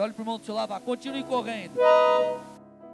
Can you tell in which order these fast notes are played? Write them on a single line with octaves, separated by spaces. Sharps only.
B4 D#5 A#5